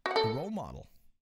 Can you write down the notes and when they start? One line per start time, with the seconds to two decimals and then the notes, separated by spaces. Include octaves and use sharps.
0.06 F#4
0.11 F#5
0.16 A4